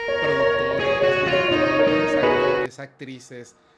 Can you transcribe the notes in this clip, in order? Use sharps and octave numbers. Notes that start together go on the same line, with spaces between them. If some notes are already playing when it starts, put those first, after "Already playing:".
Already playing: A#4
C#5
C#5
C#5
C#5
C#5
G#4
C#5
F#4 C#5
C#5
F4
C#5
C#5
D#4
C#5
A#4 C#5
D#4
C#5
F#4 G#4 B4